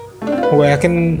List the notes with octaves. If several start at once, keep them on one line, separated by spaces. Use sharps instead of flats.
A3
D4
C4
F4
B4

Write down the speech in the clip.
gue yakin